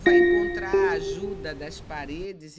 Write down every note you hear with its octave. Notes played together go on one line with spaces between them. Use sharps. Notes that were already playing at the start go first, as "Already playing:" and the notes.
F4 A#6
G4